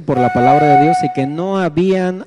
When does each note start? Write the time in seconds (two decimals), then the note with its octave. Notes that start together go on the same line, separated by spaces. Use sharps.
0.15 F#5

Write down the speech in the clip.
por la palabra de Dios y que no habían